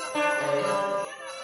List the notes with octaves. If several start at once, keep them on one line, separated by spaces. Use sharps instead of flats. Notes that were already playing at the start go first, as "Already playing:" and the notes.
D4
C#3
G3